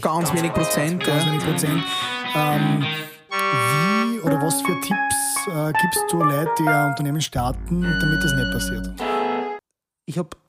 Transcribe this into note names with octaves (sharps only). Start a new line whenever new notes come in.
A2 C3
C#3 A#3 E4 C5 D#5
G#4
F2
F#2
F#4
B3
B3
C#2
D#3
G3 C#6
C#4
C#6
G#5
C#6
A5
G#4
D5
A#4
F5
G#1 F2
F#2 F#6
B3 G#4 A4 E5